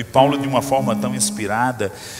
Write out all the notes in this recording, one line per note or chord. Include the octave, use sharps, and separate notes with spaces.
C#3
G#3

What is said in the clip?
E Paulo, de uma forma tão inspirada,